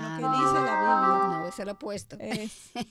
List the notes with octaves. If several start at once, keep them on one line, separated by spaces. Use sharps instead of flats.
C4
G4
C5
D#4
C4
G4